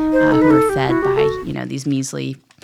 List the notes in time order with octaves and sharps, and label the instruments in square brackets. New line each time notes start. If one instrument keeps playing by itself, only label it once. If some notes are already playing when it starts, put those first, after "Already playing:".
Already playing: [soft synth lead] D#4
[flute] C5
A4
B4
A4
G4
[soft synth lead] E4 [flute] F#4
[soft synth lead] G4
[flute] F#4 [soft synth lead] A4